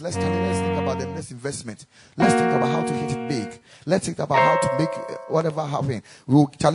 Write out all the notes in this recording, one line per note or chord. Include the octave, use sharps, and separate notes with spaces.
F#2 A#3
A#3 F#4
C5 C#5 E5 A#5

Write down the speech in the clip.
Let's tell you, let's think about the next investment. Let's think about how to hit it big. Let's think about how to make uh, whatever happen. We'll tell